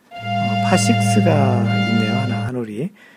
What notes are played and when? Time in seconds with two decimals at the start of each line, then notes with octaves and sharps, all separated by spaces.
0.17 A2 G3 F5
1.66 F5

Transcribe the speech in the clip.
어, 파6가 있네요. 하나, 한 홀이.